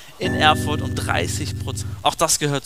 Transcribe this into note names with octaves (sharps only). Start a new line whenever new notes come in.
E2 G2 B2 A6